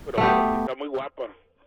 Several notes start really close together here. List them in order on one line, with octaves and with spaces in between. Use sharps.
A3 B3 G4